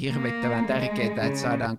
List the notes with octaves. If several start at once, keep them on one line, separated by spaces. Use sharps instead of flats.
A#3
G#3
C#3